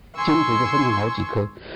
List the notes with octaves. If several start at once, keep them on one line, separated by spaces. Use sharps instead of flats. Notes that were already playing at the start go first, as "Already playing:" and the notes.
G#5 C6 C#6 E6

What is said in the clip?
经学就分成好几科，